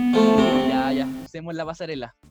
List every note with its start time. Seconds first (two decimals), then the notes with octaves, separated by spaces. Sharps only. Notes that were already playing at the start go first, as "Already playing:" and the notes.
Already playing: B3
0.13 F3 A3
0.38 C3 C4
0.55 C4